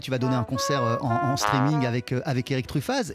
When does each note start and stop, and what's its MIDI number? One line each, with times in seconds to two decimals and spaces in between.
0.22 0.43 57
0.56 0.98 73
1.08 1.34 65
1.41 1.70 44
1.72 1.91 58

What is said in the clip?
Tu vas donner un concert euh, en, streaming avec, avec Eric Truffaz.